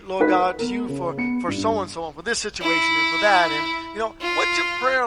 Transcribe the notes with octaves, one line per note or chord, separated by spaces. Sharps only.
D#4 F#4 B4 B6
F#5
B3 A#4
C#3
B3 C#7
G2
E4
F4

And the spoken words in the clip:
Lord God, to you for, for so and so and for this situation and for that. And, you know, what's your prayer